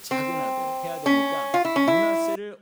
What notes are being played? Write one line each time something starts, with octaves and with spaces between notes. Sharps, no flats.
C4
C#4
F4
E4
C#4
E4